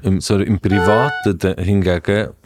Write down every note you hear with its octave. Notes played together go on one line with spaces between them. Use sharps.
A4 F#5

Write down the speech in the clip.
Im, so im Privaten hingegen